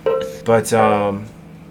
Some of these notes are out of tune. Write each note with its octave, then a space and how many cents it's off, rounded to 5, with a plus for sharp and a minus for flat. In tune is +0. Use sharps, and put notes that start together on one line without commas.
A4 +45 C5 +0
B4 +0 D5 +0 F#5 +15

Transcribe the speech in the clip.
but um,